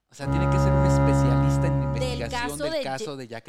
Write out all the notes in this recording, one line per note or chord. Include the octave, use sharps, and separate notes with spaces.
C#2 C#3